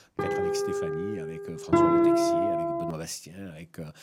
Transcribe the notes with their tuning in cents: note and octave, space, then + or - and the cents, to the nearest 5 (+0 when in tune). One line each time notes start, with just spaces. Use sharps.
G4 +40
E4 +45